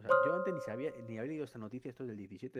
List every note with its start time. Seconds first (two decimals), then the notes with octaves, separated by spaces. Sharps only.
0.09 C5 C#5 C6 D#6 F6